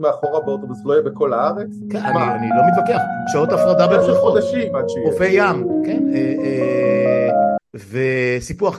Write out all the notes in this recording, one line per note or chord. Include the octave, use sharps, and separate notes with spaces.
A#2 F#5
G#3
A#2
G#3
A#2
G#3
A#2
G#3
A#2 G#5
A#2 F#5
A#3 F5
F#3 F#5
A#2 F#5
A#2
F#5
A#3
C#5
D#5
F#3
F#2 C#5
C5
F#2 C#5
A#3
F3
F#2 A#4
F#2
A#3 F#4
F3
F4
A#2 D#4
D#4
G#3 C#4
A#2 D#4
G#3 C5
A#2 C#5
G#3 C#5
A#2 D#5
G#3 F5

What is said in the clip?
מאחורה באוטובוס לא יהיה בכל הארץ? כן, אני, אני לא מתווכח, שעות הפרדה בבריכות, חופי ים, כן, אה, אה, וסיפוח